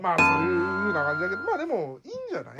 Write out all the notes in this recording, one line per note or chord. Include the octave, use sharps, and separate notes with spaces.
F#2 A5 F6 D#7